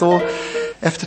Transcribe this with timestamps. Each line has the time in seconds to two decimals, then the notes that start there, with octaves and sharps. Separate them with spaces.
0.11 D#5
0.19 E4 A#4 E5
0.54 A#4 D#5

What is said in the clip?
då, efter